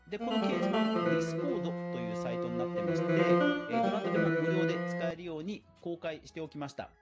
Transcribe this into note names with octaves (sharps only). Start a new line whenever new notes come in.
A#3
A3
G3
F3
G3
A3
A3
F3
E3
E3
F3
F3
F3
E3
F3
E3
F3
F3
D4
A#3
G3
G3
F3
E3
E3
E3
E3
F3